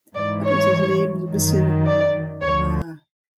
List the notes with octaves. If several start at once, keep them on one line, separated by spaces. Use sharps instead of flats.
G#2 E3 D5
C#5
F#2 D#3 F#3
D5
D2 D3 F3 C#5